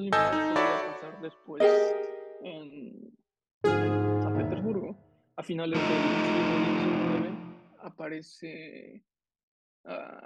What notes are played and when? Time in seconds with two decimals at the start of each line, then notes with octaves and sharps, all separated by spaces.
0.12 G#1 A4 D#5 G#5 E6 G6
0.32 D#4
0.56 F#4 A4 C#5 D5 E5 B5
1.60 G4 G#4 A#4 D#5
3.64 D2 G#2 F3 G#4 F6
4.34 E1 D#2 E5
5.75 F3 A3 D#4